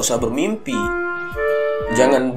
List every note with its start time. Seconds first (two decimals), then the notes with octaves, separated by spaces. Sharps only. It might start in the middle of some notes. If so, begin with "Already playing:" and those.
0.70 F4
1.36 A4 D5
1.88 G#3 D#4 A#5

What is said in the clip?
usah bermimpi. Jangan